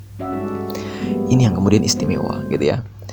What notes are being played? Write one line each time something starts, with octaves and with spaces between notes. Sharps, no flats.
F#3 C#4 F#4 D5 E5 F#5
G3 G#3 D#4 A4
F3 G3 G#3 A#3 B3
B2
D3 F#3 G#3 A3 D4 C5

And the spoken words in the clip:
Ini yang kemudian istimewa gitu ya.